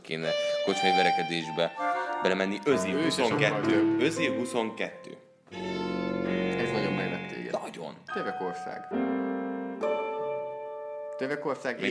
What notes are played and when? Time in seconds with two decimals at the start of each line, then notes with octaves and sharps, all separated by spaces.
0.23 D5
0.70 G5
1.41 A5
1.77 D4 C5 F5 D6
1.93 F#4 C5 A#5
2.06 D4 F4 A#5
2.72 F#2
3.31 D3
3.63 A2
4.16 C4
5.52 F#1 F#2 F4 A4
6.23 F#3 G#3
8.08 F#5 D#6 G6
8.91 G3 A3 A#3 C4
9.81 A4 D5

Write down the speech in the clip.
kéne kocsmai verekedésbe belemenni. Sokkal 22. több. Özil 22. Ez nagyon meglep téged. Nagyon. Törökország. Törökország és